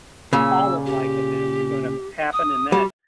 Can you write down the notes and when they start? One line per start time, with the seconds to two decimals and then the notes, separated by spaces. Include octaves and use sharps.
0.33 A#2 C#3 E6
0.85 G4
2.33 D#6
2.72 G3 F#4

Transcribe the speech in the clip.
all of life events are going to happen in that,